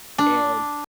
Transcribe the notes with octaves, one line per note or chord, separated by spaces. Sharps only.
D4